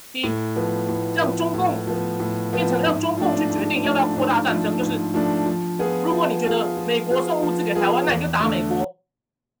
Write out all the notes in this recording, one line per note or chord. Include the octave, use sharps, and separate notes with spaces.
A2
F3 B3
A2
F3 B3
A2
F3 B3
A2
F3 B3
G#2
F3 A3 D4
G#2
F3 A3 D4
G#2
F3 A3 D4
G#2
F3 A3 D4
F3
B3 F4 G#4
F3
B3 F4 G#4
F3
B3 F4 G#4
F3
B3 F4 G#4
E2
D3 A3